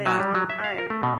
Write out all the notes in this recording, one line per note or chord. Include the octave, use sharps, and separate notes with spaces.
F#3
G3
F#3
E5
F5
A#4
A3
B2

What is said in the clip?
it in a long time.